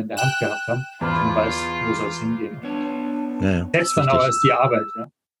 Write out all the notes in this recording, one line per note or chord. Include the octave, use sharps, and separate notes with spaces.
G5 F#6 E7
E2 F4 D5 F5 B5
B3 D4 C#5
E6